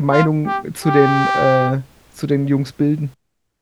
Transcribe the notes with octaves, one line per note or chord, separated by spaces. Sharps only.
F4
G4
G4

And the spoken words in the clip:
Meinung zu den, äh, zu den Jungs bilden.